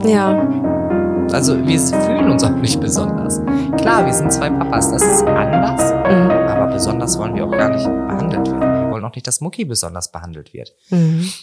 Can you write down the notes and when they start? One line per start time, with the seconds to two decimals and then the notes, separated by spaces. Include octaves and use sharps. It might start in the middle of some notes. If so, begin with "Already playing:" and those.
Already playing: G#2 G3
0.13 G#2
0.27 D#4
0.38 C3 C#4
0.64 F2 D#4
0.90 G3 F4
1.16 F2
1.42 C3
1.67 F2
1.93 G3 D#4
2.18 F2 C#4
2.44 C#3 C4
2.70 D#2
2.96 G#3
3.22 D#2
3.47 C3 C#4
3.60 C#4
3.73 C2 D#4
3.86 F4
3.98 F3 G4
4.25 C2
4.50 C#3
4.76 C#2
5.01 G3 G#4
5.09 G4
5.16 G#4
5.27 C#2 D#5
5.53 C3 F5
5.78 C2 D#5
6.05 F3 C#5
6.30 C2 D#5
6.56 C3 D#5
6.81 C#2
7.07 F3
7.33 G#3
7.52 C#5
7.59 C3 D#5
7.85 C2
8.11 G3
8.36 C2
8.61 C3 D#5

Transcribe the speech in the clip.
Ja. Also wir fühlen uns auch nicht besonders. Klar, wir sind zwei Papas, das ist anders, mhm. aber besonders wollen wir auch gar nicht behandelt werden. Und wir wollen auch nicht, dass Mucki besonders behandelt wird, mhm.